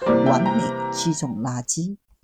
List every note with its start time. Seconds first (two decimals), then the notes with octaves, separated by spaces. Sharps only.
0.02 C5
0.06 C3 E3 G3 A#3 D5
0.26 E5 G5
0.46 G5 A#5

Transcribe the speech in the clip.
完美击中垃圾。